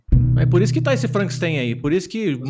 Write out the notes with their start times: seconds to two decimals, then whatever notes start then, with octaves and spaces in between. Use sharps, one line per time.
0.12 B2 D#3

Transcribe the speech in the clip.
É por isso que tá esse Frankenstein aí. Por isso que Exatamente.